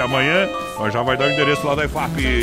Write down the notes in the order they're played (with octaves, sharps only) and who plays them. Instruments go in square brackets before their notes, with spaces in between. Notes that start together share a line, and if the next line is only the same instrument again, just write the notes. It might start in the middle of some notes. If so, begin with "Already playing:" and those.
Already playing: [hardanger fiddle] D#5 [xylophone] A5
[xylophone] F5
C5
D6
A5
F5
[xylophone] C5 [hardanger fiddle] E5
[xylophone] C#6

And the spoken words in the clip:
Amanhã nós já vai dar o endereço lá da IFAP.